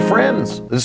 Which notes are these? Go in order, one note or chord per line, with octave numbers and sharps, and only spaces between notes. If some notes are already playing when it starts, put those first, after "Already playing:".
Already playing: F3 G#3 C4 D#4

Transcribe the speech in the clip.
friends. It's